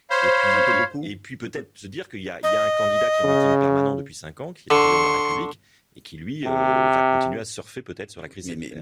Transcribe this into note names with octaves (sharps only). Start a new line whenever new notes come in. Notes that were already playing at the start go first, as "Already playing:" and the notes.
C5 C#5 F5 B5
D#5
C#3
D3 C6 C#6
C3